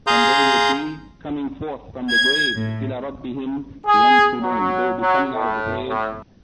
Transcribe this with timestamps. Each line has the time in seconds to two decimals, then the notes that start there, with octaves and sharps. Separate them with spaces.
0.07 G#4 F5 A#5 C6 D#6 G6
2.09 G#6
2.54 A2
3.86 G#4
4.42 F#3
5.00 F#3
5.33 A2
5.87 A2